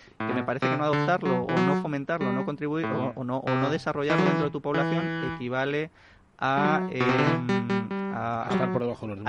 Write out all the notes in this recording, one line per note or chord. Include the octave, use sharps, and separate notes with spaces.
A2
B2
C3
D3
F#3
E3
F#3
G3
A2
C3
E3
F#3
E3
E3
G3
F#3
B2
C3
D3
E3
G3
G3
G3
G3
F#3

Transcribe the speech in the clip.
que me parece que no adoptarlo o no fomentarlo no contribuir o, no, o no desarrollarlo dentro de tu población equivale A, a, estar por debajo de los demás.